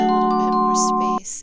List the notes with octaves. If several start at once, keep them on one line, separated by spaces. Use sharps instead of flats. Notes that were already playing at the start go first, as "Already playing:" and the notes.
Already playing: F#3 A3 D4 F#4 F#5
C6
D6
C6